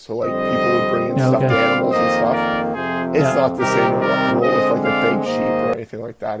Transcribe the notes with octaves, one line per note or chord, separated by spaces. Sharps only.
F2 D3 G3 C4 C5 D#5
D3 G3 C4
D5 F5
F2 D#3 A#3 C5 D#5
A#4 D5
F2 C3 F3 C4 G#4 C5
F4 G#4
C3 D#3 G3 C4 G4 A#4
A#4 D5
D3 G#3 C4 C5 D#5
D5 F5
G#2 D#3 A#3 C5 D#5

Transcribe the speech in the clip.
So like people would bring in Okay. stuffed animals and stuff. It's Yeah. not the same to ro- roll with like a big sheep or anything like that.